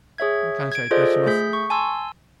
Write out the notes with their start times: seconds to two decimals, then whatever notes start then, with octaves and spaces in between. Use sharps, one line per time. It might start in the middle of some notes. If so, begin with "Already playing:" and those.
0.18 G#4 C#5 E5 G#6
0.72 G#6 D7
0.91 F4 G#4 A4 C5 D5 D#5
1.26 A3 G#4 G6 B6
1.53 C#6
1.70 G#5 A5 C6 E6